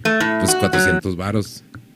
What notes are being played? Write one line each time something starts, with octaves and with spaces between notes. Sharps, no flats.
A3
A2
F#4
F#3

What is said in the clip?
pues, 400 varos.